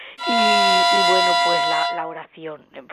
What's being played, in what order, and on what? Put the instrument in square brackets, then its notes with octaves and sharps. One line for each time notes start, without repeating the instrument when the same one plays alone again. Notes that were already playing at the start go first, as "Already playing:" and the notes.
[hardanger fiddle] F5 B5